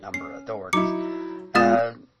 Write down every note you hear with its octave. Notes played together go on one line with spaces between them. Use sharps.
C#4 C7
F#3 D#4 E4 D6 C#7
G#3 B3 F4 F5 D#6 A6 E7